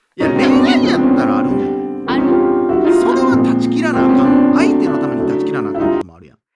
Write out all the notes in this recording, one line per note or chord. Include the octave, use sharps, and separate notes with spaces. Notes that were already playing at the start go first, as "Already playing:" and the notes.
B2 G#3 C#4 D#4
C4 D4
B3 C#4
C#3 F3 G#3 C4
C4 D4
B3 C#4
C4
D3 G3
D3 F3 G#3 C4
C#4 D#4
F4 G4
D3 G3 E4 F#4
D#4 F4
B3
C4
A#2 F3 G#3
C3 F3 G#3 C4
B3 C#4
C4 D4
D3 F#3 A3
D4 E4
C#3 F#3 A3
E4
D3 G3 D#4 F4